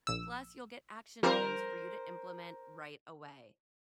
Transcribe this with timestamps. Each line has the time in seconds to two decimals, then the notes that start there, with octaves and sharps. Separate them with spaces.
0.07 A#1 E6
1.23 F3 G3 C4 A#4 C5